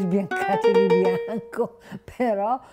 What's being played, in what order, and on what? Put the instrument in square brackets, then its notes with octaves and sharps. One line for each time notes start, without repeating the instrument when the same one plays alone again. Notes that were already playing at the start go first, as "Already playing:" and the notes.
Already playing: [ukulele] G#4
F#4
G4
A4
A#4
A#4
A#4
A#4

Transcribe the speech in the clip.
sbiancati di bianco, però